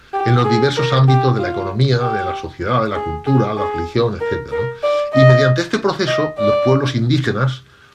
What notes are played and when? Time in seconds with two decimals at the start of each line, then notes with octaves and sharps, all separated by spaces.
0.13 G4
0.45 G#4
0.77 A#4
1.08 G4
1.39 F4
2.01 G4
2.95 G#4
3.26 G#4
3.57 G#4
4.20 A#4
4.52 A#4
4.83 D5
5.14 D#5
6.07 D#5
6.39 D5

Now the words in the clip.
en los diversos ámbitos de la economía, de la sociedad, de la cultura, la religión, etc. Y mediante este proceso, los pueblos indígenas,